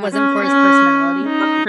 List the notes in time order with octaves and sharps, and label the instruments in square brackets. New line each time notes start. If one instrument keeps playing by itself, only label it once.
[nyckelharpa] C#4
C#4
D#4